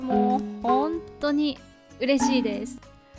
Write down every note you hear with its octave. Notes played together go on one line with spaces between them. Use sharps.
G#3 G#4
G#4 C6
B3 C#4 A5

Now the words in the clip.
もう本当に嬉しいです。